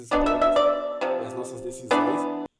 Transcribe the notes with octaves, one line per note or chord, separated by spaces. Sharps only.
B2 B3 D4 D5
E5
E5
D5
C3 F3
E3 B3 D4 D5